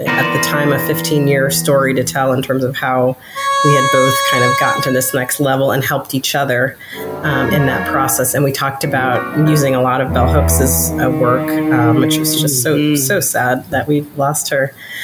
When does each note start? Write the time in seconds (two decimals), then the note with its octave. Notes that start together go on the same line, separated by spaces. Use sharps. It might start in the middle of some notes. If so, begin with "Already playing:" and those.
0.07 E3 B3 A#4 C5 D5
3.37 C#5 C#6
6.92 F#2 D3 G3 C4
7.23 F2 A#3 D#4 A#4 C#5 F5
8.83 F#2 A#2 E3 F#3 C#5 C#7
8.94 A#3 B3 F#4 B4
9.12 C#6 D6 F6 F#6 A#6 D7
9.30 C2 D#3 G3 E5 A#6
9.47 G2 A#4 C5 C#6 G6 G#6
10.08 E2
10.81 D#3